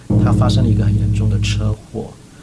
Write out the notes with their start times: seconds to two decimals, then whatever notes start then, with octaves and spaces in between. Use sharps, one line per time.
0.10 A#1 G#2